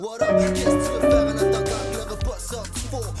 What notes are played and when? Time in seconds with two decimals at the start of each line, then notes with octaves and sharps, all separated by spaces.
0.21 D#5
0.29 F#3 D5
0.65 D4 C#5
1.03 C#4 D5
1.40 G4